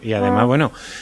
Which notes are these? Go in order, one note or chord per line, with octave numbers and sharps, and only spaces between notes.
B3